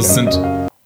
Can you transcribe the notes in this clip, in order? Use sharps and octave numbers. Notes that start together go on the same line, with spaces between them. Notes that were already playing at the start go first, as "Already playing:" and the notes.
Already playing: F#3
C#3 D#5
D#5
F#2
F5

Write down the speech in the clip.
es sind,